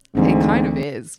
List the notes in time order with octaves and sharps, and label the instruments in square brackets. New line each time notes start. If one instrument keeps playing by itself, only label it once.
[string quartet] D2 [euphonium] G#2 [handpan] E3 C4 D4